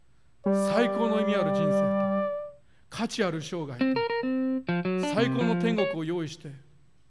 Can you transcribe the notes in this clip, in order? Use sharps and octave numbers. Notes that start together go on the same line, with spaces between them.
G3 D5
C4
A#4
A#4
C4
F3
F#3
D4
C3
F3
C#5